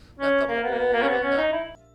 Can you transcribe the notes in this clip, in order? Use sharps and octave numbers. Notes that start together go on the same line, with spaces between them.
C#4
A#3
B3
A#3
B3
A#3
C#4
B3
C#4
D#4
E4